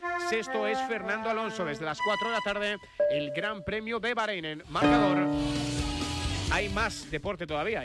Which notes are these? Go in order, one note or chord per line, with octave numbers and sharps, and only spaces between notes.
F4
C4
A3
B5
D5
D3 A#4 D#5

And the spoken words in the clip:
Sexto es Fernando Alonso. Desde las 4 de la tarde, el Gran Premio de Bahrein en marcador. Hay más deporte todavía.